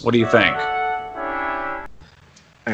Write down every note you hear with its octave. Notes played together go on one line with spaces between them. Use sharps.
F#4 C#5 D5 E5
A4 F#5
C#4 D4 E4 G4 C#5 E5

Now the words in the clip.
What do you think? All